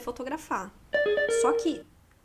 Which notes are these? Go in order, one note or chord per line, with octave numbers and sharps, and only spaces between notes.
D5
G#4
D5
A#4